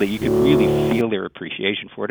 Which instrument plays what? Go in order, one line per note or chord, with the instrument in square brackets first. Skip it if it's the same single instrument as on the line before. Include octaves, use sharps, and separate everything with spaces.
[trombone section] D2 A2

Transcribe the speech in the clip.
That you could really feel their appreciation for it.